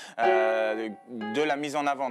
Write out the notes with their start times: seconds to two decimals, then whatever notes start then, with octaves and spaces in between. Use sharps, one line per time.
0.23 F#4 G4 C#5 G5
1.21 G#4